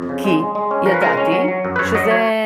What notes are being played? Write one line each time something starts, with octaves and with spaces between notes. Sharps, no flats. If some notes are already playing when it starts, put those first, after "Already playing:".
Already playing: F2
C#3
G#3
G#3
G#3
C#4
F3 A#4
B4
G#3 A#4
C#4
F#3
F#3
F#2
B4
F#2 C#5
F#3 D#5
C#5